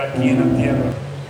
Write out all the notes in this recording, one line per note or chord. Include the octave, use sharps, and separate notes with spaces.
B2 C4
E4
B1
D4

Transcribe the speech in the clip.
aquí en la tierra